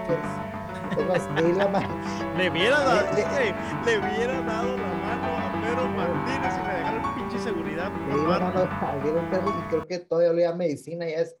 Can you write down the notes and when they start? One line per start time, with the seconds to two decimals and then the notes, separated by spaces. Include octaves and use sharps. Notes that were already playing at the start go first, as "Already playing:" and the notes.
Already playing: F#3 A3
0.09 D3
0.24 G2
0.39 A3
0.54 G2
0.69 F#3
0.84 G2
0.99 G3 C#5
1.14 G2
1.30 D3
1.45 G2
1.60 G3
1.75 G2
1.90 E3
2.06 G2
2.20 E3 C#5
2.36 F#2
2.50 C#3
2.60 C#5
2.66 F#2
2.81 F#3 F#5
2.89 E5
2.96 A3 D5
3.07 D3 E5
3.26 G2
3.41 A3
3.57 E2
3.72 D3
3.87 E2
4.02 G3 F#5
4.17 G2
4.33 E3
4.47 G2
4.62 G3
4.77 F#2
4.92 E3
5.08 F#2
5.23 A3 G5
5.38 G2
5.54 E3
5.68 G2
5.83 G3
5.98 E2
6.14 D3
6.29 E2
6.44 F#3 F#5
6.59 E2
6.64 F#5
6.74 C#3
6.84 A5
6.89 E2
7.04 A2 C#6
7.20 G3
7.34 G3
7.50 A2
7.65 G3
7.80 F#2
7.95 E3
8.10 F#2 C#6
8.25 A3 D6
8.40 G2
8.56 D3
8.71 G2
8.86 A3
9.01 G2
9.17 E3
9.32 G2
9.46 A3 C#6